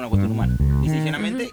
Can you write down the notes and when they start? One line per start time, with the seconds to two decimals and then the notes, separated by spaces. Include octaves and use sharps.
0.13 G2
0.25 A2
0.41 B1
0.60 C#2
0.86 D#3